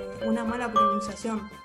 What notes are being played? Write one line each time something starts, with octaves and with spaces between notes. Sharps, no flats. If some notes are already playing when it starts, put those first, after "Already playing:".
Already playing: B4
C#5
A#4
C#5 D6